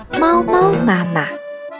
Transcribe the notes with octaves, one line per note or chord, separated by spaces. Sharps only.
F#4 C#5
A#3
A3 F4 G4 B4
A#2 E3
D2 F#3 G#3 A#3